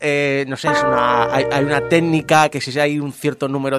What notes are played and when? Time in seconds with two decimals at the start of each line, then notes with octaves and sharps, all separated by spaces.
0.67 C2 B2 D4 A#4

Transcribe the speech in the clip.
Eh, no sé, es una, hay, hay una técnica que si hay un cierto número